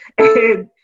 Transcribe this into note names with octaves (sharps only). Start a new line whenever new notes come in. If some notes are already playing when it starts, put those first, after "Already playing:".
A4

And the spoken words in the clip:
And